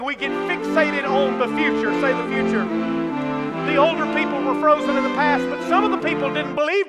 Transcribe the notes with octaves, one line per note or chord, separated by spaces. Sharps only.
F3 B3 D4 G4
G3 B3 D4 A4
F3 A3 C4 G4
D3 A3 D4 A4
F3 B3 D4
F3 A3 C4 G4
E3 A3 C4 E4
D3 A3 C4 D4
E3 G3 C4 E4
E3 A3 D4 F4
G3 D4
G3 B3 D4 C5
F3 C4 B4
F3 C4 E4
D3 F3 A3 F4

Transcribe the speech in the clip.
We get fixated on the future. Say the future. The older people were frozen in the past, but some of the people didn't believe